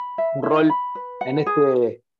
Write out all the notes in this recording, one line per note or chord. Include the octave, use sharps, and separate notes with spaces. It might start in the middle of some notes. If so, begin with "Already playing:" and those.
Already playing: B5
E5
E4
B5
B4
F#5
G#4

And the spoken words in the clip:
un rol en, este,